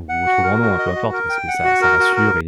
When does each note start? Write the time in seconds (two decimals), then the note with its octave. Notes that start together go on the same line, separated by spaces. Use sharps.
0.09 F#5
0.26 F#4
0.43 A#4
0.62 F#4
0.79 D#5
0.95 F#4
1.13 A#4
1.30 G5
1.48 F#5
1.64 F#4
1.82 A#4
1.99 F#4
2.16 A#4